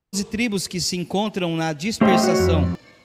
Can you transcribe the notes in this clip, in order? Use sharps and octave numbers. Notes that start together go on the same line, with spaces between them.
A3 G4 C5 D#5 G5
F#4 C#5
F2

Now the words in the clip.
tribos que se encontram na dispersação,